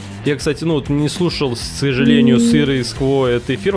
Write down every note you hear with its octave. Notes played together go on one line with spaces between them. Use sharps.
A#3